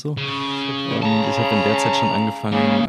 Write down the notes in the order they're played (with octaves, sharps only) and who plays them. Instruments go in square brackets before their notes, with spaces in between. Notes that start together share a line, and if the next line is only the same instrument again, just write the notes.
[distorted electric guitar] C#3
[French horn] C#3 [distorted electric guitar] A5 A#5
[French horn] C#3 [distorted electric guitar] A#3 D#4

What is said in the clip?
so. Und ich habe in der Zeit schon angefangen,